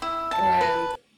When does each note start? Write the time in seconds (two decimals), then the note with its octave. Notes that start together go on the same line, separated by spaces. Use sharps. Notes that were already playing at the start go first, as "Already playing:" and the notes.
0.02 E4
0.31 A5
0.61 B4